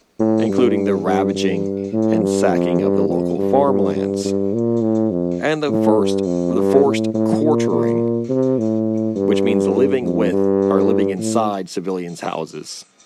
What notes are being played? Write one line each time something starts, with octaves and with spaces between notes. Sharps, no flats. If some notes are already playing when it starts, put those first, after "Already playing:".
A2
G2
G2
G2
A2
G2
F2
G2
F2
G2
G2
G2
G2
A#2
A2
F2
A2
G2
F2
G2
A2
A2
A#2
A#2
C3
A2
G2
F2
G2
A2